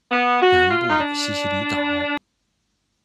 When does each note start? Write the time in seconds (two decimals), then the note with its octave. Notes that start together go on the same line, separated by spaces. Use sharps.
0.11 B3
0.40 F#4
0.69 F4
0.88 D#4
0.99 D4